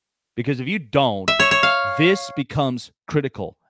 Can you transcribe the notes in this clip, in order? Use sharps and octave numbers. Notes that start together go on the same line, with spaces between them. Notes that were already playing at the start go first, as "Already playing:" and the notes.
E5
C#5
C#5
F5